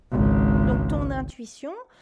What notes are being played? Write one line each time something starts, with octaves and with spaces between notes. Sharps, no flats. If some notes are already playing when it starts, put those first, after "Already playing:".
G#1 C#2